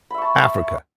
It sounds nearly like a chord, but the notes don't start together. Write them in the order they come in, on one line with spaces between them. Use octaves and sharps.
B5 E5 C#6 A5